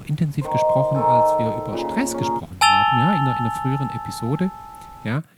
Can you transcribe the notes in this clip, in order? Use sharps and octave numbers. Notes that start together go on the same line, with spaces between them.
D#3 C5
C6
D#3 D#4 A4 G#5
A#2 C#3
C#4 G#4 A#4
G#5 A5 E6 A6 F7 G7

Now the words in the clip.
intensiv gesprochen, als wir über Stress gesprochen haben, ja, in einer, in einer früheren Episode. Ja,